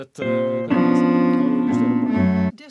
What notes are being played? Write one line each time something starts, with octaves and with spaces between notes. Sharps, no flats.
A#2 C5
F3 B3 C#4 D4
A#2
F#2 A3